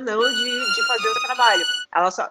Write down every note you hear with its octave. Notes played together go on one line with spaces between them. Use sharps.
F#6
F6
D#6
F#6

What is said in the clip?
não de, de fazer o trabalho. Ela só...